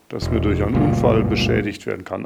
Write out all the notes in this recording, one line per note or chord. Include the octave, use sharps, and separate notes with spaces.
E1
F#1 C#2 G2 A#2